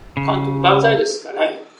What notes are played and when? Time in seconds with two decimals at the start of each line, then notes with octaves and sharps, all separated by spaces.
0.17 C#3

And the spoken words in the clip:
監督万歳ですかね。